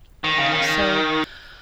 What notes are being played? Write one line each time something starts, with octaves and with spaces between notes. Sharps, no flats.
D#3
C#3
D#3